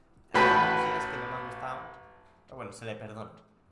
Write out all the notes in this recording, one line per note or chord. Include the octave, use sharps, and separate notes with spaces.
A1 F#4 B4 G5 A5 B5